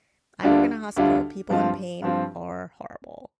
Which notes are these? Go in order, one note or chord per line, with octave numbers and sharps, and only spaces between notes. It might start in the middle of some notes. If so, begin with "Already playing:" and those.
D2 D3 G3 D4 F4
D2 D3 G3 D4 F4
G2 F3 C4 F4
G2 F3 C4 F4